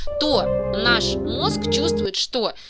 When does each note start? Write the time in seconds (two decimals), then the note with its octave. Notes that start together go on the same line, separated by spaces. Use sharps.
0.07 C2 D5
0.20 C5
0.33 C3 G3 D5
0.46 C5
0.59 C2 G#4
0.73 G4
0.85 C3 G3 F4
1.12 F2 C4
1.25 D4
1.37 D#3 G#3 G#4
1.51 G#4
1.64 F2 A#4
1.81 G#4
1.90 G#3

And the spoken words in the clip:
то наш мозг чувствует, что